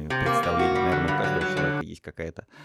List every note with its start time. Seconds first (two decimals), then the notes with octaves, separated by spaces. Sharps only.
0.10 C3
0.26 A#3
0.43 A#3
0.59 F#4
0.75 G3
0.92 D3
1.08 G2
1.24 F#3
1.41 F#3
1.57 D3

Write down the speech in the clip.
представления. Наверное, у каждого человека есть какая-то